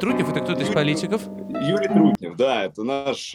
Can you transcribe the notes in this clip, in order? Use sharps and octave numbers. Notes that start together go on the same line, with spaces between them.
F#2 C3 B3 D4 C5 D#5
G2 D4 D#4
E5
G3 G#3 F5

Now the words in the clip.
Трутнев это кто-то из Юрий политиков? Юрий Трутнев, да, это наш...